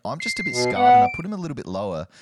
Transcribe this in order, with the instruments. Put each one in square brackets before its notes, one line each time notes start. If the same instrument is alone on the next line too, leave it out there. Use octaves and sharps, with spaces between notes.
[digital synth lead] C7
[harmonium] B2
[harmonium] B3 [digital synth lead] F#5
[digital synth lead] D7